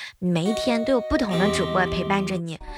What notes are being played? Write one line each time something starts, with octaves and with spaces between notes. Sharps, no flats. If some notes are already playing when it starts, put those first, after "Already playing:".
F#4 D#5
E2 C4 G4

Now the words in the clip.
每一天都有不同的主播陪伴着你。